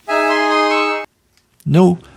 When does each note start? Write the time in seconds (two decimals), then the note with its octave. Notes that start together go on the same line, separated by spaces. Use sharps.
0.08 D#4 G#4 E5 G#5
0.30 G#5 C6
0.49 C6 D#6
0.70 C#6 E6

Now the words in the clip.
No,